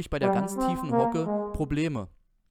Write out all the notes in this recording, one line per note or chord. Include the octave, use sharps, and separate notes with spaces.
G3
C4
A#3
G#3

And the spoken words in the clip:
ich bei der ganz tiefen Hocke Probleme.